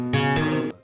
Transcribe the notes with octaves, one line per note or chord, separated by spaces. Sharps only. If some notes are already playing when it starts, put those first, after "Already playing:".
Already playing: B2
C#3
D#3